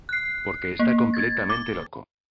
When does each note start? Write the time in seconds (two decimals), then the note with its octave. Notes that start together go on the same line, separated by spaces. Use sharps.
0.09 F#6 C7
0.79 A#3
1.14 G#6 A6
1.50 D6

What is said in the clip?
Porque está completamente loco.